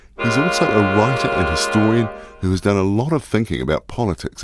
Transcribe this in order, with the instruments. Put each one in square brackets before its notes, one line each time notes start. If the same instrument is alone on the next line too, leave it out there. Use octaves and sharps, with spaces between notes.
[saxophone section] G3 G#3 A#3 C#4 F4 G4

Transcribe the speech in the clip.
he's also a writer and historian who has done a lot of thinking about politics